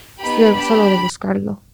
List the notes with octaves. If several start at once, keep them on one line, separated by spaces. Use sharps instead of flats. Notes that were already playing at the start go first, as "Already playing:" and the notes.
B3 D#4 G4 B5
D4 G4 B5